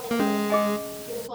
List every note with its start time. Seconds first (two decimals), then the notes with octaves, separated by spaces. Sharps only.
0.11 A#3
0.19 G#3 C#4
0.50 G#4 D#5 G#5